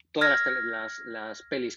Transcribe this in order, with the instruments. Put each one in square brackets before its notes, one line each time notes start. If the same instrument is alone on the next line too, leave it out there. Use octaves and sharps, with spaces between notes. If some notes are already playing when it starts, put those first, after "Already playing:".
[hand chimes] F6 G#6 A#6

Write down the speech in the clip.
todas las, las, pelis